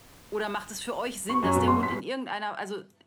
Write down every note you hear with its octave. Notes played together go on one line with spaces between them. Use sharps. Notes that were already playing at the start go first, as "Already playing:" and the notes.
C#6
F#2
B2
C6
B6